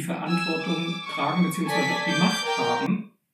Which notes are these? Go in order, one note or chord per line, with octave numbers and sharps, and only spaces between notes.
G#5 E6
D6
C#6
A4 D5 G#5 B6
D6 G6
A#4 G5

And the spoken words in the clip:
Verantwortung tragen beziehungsweise auch die Macht haben,